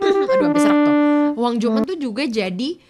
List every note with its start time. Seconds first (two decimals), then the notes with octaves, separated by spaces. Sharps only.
0.01 G4
0.14 G4
0.29 C5
0.41 D4
0.55 D4
1.63 A3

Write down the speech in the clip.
aduh sampai serak tuh. Hwang Jung Em tuh juga jadi